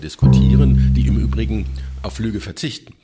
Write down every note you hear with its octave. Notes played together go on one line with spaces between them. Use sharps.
C2 G3